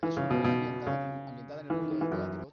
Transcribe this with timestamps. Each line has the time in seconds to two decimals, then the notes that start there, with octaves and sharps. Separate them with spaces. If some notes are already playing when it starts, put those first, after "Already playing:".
0.03 E3
0.17 C#3
0.30 B2
0.44 B2
0.87 C#3
1.70 E3
1.80 D#3
1.91 D#3
2.01 E3
2.11 F#2